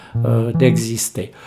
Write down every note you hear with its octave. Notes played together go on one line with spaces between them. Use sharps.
A#2
E3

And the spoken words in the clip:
euh, d'exister.